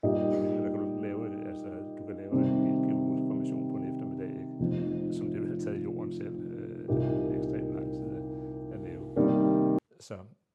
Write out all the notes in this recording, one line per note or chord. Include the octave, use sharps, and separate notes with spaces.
A#2 G3 D#4 G4 D#5
C3 D#3 G3 C4
F1 F2 F3 D#4
C2 A#2 A#3 D#4 G4
C3 D#3 G3 A#3